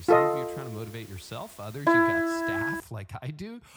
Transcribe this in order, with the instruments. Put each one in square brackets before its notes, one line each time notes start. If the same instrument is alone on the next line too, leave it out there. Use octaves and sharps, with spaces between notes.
[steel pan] F4 A4 D#5
[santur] E4